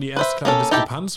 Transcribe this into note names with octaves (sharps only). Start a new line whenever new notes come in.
B4 C5 E5
A#3 C#4 A4
D#4 E4 G4 A4 G5